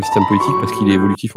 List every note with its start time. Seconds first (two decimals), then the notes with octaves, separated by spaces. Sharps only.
0.02 A5
0.12 A#5
0.22 B5
0.30 C6
0.40 F#3 C#6
0.57 A2
0.73 F#3
0.90 A2